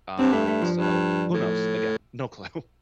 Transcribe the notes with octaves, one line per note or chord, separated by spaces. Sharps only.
G2 C4
A3
A3
F3
G2
A2